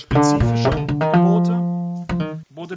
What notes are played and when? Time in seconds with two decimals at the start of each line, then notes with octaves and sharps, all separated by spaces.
0.11 C3
0.15 D3
0.40 A#2
0.65 C3
0.72 D#3
0.77 D3
0.88 D3
1.01 D#3
1.13 F3
2.09 F3
2.20 D#3